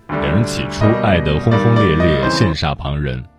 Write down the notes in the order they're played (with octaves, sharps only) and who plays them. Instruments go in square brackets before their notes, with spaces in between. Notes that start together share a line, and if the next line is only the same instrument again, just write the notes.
[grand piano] D2 D3 G3
B2 G3 A#3 D#5
G2 D#3 G3 A#3 D5
D5
D#5
F2 C#3 E3 C5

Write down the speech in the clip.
两人起初爱得轰轰烈烈，羡煞旁人。